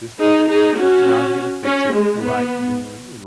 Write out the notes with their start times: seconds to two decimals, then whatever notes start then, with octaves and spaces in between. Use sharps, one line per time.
0.20 D#4 G#4
0.49 D#4 G#4
0.77 C#4 F#4
1.64 C#4
1.93 G#3
2.22 B3